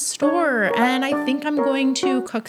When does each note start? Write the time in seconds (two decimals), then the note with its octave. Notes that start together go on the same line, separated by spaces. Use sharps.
0.22 D4 C#5
0.66 A#4 C#5
0.82 F#5
1.12 D4 D5
1.57 A#4 C#5
2.03 F#4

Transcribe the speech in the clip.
store and I think I'm going to cook